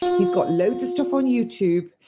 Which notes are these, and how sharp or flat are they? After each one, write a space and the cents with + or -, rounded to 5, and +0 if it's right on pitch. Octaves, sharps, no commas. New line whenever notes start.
F4 +35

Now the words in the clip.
He's got loads of stuff on YouTube